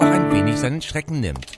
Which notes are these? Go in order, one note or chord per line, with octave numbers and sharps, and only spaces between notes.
D3 A3 D4 E4
D4